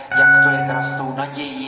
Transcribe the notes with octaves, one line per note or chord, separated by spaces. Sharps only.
C#3 F#5